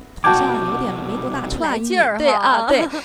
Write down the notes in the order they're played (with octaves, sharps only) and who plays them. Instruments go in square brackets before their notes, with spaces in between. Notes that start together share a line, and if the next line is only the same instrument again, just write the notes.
[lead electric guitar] C2 B2 [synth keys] F#4 G5 [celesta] A5 G6 G#6 [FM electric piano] D6